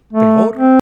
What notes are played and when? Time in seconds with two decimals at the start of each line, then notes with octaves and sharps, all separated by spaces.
0.13 A3
0.57 C4